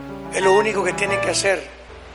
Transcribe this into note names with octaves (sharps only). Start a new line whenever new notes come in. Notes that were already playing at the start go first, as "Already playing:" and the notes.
Already playing: C#3 C#4
G3
E3
C#3 A#5
C#4
G3
E3
A#2 D5
E4